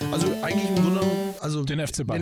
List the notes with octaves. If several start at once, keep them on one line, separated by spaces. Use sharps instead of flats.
D3
G3
A3
G3
F#3
G3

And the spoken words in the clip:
Also eigentlich im Grunde genommen, also Den FC Bayern.